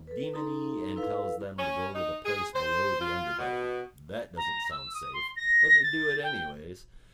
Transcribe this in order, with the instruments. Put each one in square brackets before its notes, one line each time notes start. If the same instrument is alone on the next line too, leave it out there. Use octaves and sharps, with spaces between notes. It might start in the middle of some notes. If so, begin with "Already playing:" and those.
[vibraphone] A4 B4
D#4 A4 A#5 C6
E4 A4 B4 F5
[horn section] C#4
D#4
G#4
C5
F4
B2
[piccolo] A#5
E6
D#6
C6
A#6
A6
G5